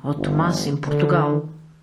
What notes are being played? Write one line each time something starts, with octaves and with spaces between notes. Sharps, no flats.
G1
D3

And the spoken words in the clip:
ou tomassem Portugal,